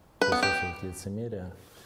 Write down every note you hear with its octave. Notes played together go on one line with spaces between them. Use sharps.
B4
B3
G4